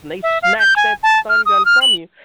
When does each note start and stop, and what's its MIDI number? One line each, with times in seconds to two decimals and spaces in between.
0.23 0.38 76
0.42 0.53 77
0.59 0.74 91
0.76 0.93 80
1.03 1.19 81
1.29 1.42 89
1.46 1.65 87
1.65 1.79 89
1.82 1.94 102